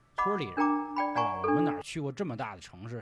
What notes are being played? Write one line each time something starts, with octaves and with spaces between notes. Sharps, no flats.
D#5 F#5 B5 D6
D4 A#4 G5 A#5 D6
D5 G5 B5
D5 F#5 G#5 A#5 C#6
D4 A4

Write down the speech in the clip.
村里人，对吧？我们哪儿去过这么大的城市？